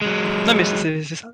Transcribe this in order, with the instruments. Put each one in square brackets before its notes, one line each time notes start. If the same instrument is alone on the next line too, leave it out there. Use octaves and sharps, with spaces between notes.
[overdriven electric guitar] F#3 G#3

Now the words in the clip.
Non, mais c'est, ça.